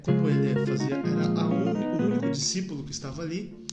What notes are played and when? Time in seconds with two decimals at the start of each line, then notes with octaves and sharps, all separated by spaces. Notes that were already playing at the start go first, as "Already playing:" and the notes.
0.08 C#3 G#3 F4 G#4
0.32 F4 G#4
0.47 G#4
0.56 F#4 A#4
0.67 F4 G#4
0.80 D#4 F#4
0.92 C#4 F4
1.03 A#2 F3 G#3
1.51 C#4 F4
1.66 F4
1.75 B3 D#4
1.99 A#2 G#3 B3
2.11 B3
2.23 A#3 C#4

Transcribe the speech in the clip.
Como ele fazia, era un, o único discípulo que estava ali.